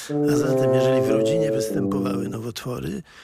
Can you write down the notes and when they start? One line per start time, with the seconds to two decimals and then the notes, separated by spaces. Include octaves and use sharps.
0.10 D3
0.42 C3
1.06 A2
1.69 G2